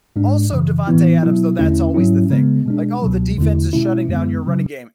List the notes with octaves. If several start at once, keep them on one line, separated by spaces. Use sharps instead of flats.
G#2 G#3 D4
F#2 C#3 E3
A2 E3 B3 E4
B2 F#3 B3 E4
E2 D3 A3 C#4 E4
G#2 F#3 C#4 E4
C#3 G#3 B3
B2 G#3 D4
C#2 B2 F#3
E2 D3 A3 E4
B2 G#3 C#4 E4
F#2 D3 G#3 B3
C#3 F#3 C#4